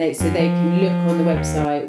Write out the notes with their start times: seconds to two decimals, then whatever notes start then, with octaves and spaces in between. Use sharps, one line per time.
0.20 F#2
0.39 F3
1.34 D#2